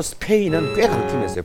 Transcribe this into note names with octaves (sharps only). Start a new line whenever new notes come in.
A2 G3 G#4 E6
G2 C#3 F#3 G#5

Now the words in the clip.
스페인은 꽤 강팀이었어요.